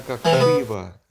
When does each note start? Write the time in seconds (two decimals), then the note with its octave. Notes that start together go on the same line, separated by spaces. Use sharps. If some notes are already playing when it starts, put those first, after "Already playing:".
0.25 E3
0.33 C3
0.40 B3